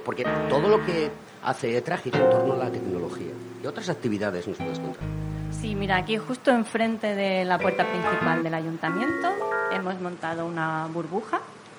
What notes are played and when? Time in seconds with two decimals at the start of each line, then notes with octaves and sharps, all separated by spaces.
0.24 D2 D#3 A3 D#5
2.13 A#2 F#3 C4 F#4 C5
4.59 E3 C4 G5
5.01 G#1 D#3
7.59 G3 B4 C5 D7
7.82 A3
8.04 F4 A4 D#5 G#5 D#6
8.21 E3 B3 F4 A#4
8.86 C#4 F4 C#6 F6 B6
9.01 C#5 A#6 B6
9.18 A#4
9.37 G#4 A#4 C5 E5 A5 D6
9.51 A#4 B5 F6 G6 G#6 A#6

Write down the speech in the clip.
Porque todo lo que hace ETRA gira en torno a la tecnología. ¿Qué otras actividades nos puedes contar? Sí, mira, aquí justo enfrente de la puerta principal del ayuntamiento hemos montado una burbuja